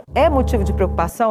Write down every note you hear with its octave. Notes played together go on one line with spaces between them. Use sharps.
D2 G#2